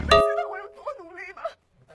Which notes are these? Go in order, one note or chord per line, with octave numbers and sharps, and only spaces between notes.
G#4 C#5 E5 D6 D#6 F7